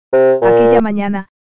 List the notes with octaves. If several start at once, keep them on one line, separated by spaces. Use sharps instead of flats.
C3
A#2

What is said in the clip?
Aquella mañana,